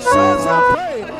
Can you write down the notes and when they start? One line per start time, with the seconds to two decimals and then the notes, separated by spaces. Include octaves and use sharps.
0.06 B4
0.11 G2 C#5
0.37 E3
0.49 B4